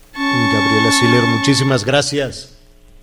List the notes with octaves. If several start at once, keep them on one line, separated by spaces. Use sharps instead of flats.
C#4 A5 C#6